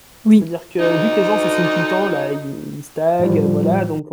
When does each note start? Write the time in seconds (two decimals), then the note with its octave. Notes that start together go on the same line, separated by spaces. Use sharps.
0.79 D2 D#4
3.19 A2 F3 G3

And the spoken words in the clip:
C'est-à-dire que vu que les gens s'assignent tout le temps, là, ils, stagnent, voilà, donc